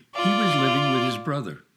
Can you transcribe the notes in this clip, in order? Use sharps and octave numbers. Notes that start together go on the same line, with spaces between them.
F4 D5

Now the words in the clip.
He was living with his brother.